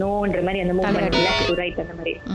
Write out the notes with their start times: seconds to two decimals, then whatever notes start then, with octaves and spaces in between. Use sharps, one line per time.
0.87 B2 E3
1.13 G#4 B4 E5 A#5
1.28 E5 C#6 F6